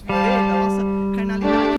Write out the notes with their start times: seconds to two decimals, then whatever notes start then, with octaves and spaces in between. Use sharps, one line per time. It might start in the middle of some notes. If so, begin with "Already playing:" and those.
0.09 G3 G4 C5 F5 A5
1.42 A3 D4 G4 D5